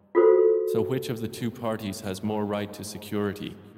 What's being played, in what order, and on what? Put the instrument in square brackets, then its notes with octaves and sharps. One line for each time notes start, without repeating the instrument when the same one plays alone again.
[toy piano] F4 F#4 A4 A#4 C5